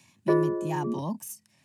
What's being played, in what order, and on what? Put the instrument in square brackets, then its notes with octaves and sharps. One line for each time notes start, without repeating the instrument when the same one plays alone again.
[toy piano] F4 G#4 C5 D#5
G#4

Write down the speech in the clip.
me metía a box,